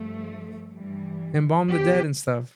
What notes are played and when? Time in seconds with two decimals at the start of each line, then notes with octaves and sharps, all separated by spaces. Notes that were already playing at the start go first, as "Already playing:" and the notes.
Already playing: G2 F3 A3
0.75 G2 E3 G3
1.71 E2 C3 G4